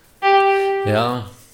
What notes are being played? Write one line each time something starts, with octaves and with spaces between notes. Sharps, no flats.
G4